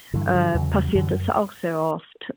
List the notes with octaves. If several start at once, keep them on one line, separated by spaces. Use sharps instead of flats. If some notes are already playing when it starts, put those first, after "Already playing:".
G2 D3 E3
D3 F#3
E2 C#3
F#3
F#2 D3 E3 G3